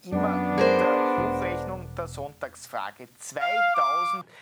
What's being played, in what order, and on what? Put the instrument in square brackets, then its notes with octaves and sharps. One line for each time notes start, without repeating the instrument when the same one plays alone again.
[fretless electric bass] F#2 [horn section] B3 D4
[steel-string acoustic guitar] G#4 A#4 C5
[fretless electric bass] E1
[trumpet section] F5
D6